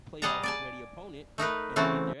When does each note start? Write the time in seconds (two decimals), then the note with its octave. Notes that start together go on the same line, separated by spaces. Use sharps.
0.22 G3 G#4 D#5 F#5 A5 A#5
0.43 D5 G#5 A5
1.38 A3 D#4 A#4 B4
1.76 C#3 E3 A3 C4 F#4 A5